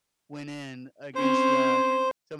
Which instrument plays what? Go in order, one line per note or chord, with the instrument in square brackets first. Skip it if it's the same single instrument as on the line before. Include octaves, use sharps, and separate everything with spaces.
[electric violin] C4 C#4 [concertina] C5